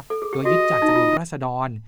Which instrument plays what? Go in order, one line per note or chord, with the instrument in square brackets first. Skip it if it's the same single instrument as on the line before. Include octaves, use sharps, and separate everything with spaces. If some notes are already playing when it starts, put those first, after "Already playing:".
[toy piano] A4
G#4
G4
[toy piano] F#4 [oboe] D#5
[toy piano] D#4
E4
F4